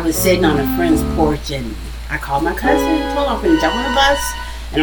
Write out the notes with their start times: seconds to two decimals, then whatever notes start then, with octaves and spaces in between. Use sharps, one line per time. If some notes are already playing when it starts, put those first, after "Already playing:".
0.13 A2 F#3
0.52 C4
0.89 D2
2.64 C#4 G#4 B4 G#5 B5
3.46 A#5 B5 F#6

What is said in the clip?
was sitting on a friend's porch and I called my cousin and told him I'm gonna jump on a bus and